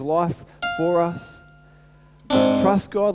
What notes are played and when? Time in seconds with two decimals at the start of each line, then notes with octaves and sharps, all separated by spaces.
0.63 F5
2.30 G#2 C4 D4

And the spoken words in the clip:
life for us. Let's trust God.